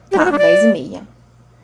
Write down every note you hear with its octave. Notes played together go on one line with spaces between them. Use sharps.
G4
D#4
F#4
D4
D5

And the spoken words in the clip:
Tá, 10 e meia.